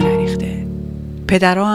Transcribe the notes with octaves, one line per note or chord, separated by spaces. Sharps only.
D2 A2 F#3 A#4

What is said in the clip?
نریخته. پدرها